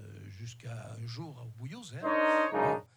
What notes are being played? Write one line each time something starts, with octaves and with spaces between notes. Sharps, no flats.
D4 D#4 A#4 C5 C#5 D#5
F#2 C#3 G#3 D4 D#4